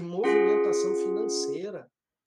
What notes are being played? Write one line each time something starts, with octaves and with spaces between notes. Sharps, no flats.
C#4 F4 G#4 F#5